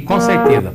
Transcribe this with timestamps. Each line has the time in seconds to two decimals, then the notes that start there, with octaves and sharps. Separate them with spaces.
0.10 A#3
0.44 G#4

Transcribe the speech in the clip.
com certeza